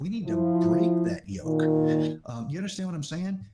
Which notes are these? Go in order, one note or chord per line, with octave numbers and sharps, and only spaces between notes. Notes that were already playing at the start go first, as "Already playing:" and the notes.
F3 E4
A#2 D#3